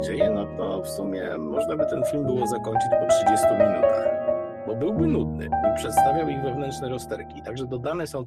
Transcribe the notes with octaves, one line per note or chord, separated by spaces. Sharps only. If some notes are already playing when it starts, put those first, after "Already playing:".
Already playing: D#2 D#3 G3 A#3 C#5
D#5
E5
D#5
D#5
A#2 G#3 E5
G#5
G5
D#5
E5
G5
E5
D#5
C#5
D#5
D#5
D#2 D#3 A#3
G5
E5
G5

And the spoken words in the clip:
dzieje, no to w sumie można by ten film było zakończyć po 30 minutach, bo byłby nudny i przedstawiał ich wewnętrzne rozterki. Także dodane są